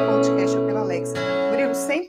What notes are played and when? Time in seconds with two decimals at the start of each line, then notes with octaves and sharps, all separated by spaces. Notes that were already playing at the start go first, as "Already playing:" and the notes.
Already playing: B2 A3 C#4 E4
1.15 F#3 C#4 E4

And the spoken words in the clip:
podcast ou pela Alexa. Murilo, sem